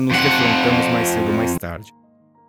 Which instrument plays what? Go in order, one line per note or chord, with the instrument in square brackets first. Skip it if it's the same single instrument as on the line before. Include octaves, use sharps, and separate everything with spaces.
[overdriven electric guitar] F2 F#5